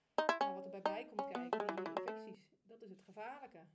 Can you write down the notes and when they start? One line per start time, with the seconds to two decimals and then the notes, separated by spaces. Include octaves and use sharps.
0.18 D#4
0.29 E4
0.41 C#4
0.85 D#4
1.19 C#4
1.35 B3
1.53 A3
1.60 G#3
1.69 E3
1.77 F#3
1.86 E3
1.97 F#3
2.08 A3